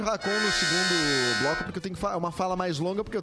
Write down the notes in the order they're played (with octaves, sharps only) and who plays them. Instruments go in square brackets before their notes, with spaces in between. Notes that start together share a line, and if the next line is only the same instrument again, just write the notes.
[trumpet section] F4 A4 C5 D#5 F#5